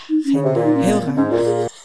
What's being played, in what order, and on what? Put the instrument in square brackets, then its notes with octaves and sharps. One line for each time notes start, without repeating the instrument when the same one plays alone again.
[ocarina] D#4
C#4
[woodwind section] C#3
C3
[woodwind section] A#2 [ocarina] F4
[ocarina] D#4
C#4
C4
C4
[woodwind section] G#2 [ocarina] C#4
[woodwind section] A#2 [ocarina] F4
[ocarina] G#4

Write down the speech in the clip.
Geen idee. Heel raar.